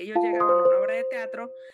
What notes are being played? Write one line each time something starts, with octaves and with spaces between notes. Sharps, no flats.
F4 F5 A5
C5
C6 D#6
C5
C5